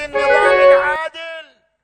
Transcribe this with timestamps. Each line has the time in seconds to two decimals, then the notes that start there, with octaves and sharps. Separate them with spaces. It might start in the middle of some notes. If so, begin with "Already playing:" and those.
0.14 G#4 C#5
0.29 B4
0.44 F#4 C#5